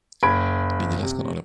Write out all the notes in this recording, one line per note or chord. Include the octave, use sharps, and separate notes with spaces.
F#1 B5 G#6 D7
C3